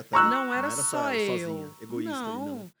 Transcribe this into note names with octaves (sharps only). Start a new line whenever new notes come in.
A#5 C#6 E6 F#6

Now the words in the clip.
ali. não era só ela eu. sozinha, egoísta ali, Não, não.